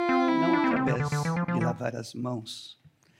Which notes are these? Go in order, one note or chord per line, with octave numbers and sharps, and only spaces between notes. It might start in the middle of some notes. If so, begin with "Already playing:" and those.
Already playing: F4
C4
E4
D4
C4
A#3
C4
D3
D3
D3
E3
F3
F3
E3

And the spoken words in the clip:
não através de lavar as mãos,